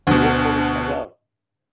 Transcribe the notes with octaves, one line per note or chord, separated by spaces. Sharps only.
D2 B2